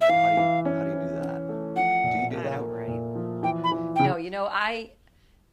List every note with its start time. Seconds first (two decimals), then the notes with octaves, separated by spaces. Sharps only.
0.01 E5
0.09 E3 F5
0.37 E3
0.65 C#4
0.93 E3
1.21 C#4
1.49 A3
1.76 F3 F#5
2.04 A#2
2.33 A#3
2.60 A#3
2.88 A#2
3.15 F3
3.43 E3 G5
3.64 B5
3.72 E3
3.96 C#3 G5